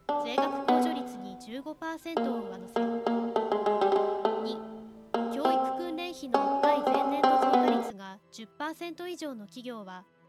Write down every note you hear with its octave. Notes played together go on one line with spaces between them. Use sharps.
D4
C#4
B3
A#3
A#3
A#3
A3
G#3
G#3
G3
G3
G#3
A3
A#3
C4
C#4
D4
C4
C#4
C4
C4
B3
A#3